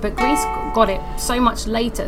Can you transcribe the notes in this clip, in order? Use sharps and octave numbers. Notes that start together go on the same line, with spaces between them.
F#4 A4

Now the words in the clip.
But Greece got it so much later.